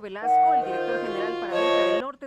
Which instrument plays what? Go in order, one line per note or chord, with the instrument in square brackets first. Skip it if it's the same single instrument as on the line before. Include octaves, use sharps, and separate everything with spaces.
[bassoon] D#3 [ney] F#5
[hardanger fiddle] F4 [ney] C5
[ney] F#4
[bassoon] F3 [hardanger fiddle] C#5 A5 [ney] D#5